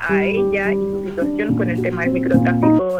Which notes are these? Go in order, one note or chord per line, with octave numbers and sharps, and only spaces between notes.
G3
G4
G3
G4
D4
A#2
F#4
C4
A#2
D#4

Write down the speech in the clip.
a ella y su situación con el tema del microtráfico